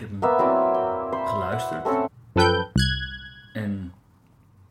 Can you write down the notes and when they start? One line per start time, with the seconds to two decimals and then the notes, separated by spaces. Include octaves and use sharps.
0.22 A#3 B3 E5
0.39 F#3 C4 E4 D5
0.74 G5
1.12 C5 B5
1.52 F#5
1.85 A3 C4 C#4 A4
2.36 F#2 F3 A4 B4 G5 G6
2.76 C2 F#6 G#6